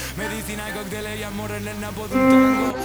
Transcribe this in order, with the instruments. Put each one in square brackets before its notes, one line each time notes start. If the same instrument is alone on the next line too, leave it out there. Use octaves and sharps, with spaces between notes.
[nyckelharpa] C4